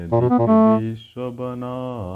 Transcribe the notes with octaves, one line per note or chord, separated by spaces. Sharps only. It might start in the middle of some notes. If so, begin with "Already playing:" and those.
A#2
B2
B3
A#2
A3